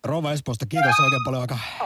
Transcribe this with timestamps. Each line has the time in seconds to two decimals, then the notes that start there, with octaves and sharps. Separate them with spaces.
0.76 F5
0.82 G5
0.87 G#5
0.92 D#6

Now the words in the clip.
Rouva Espoosta, kiitos oikein paljon aika,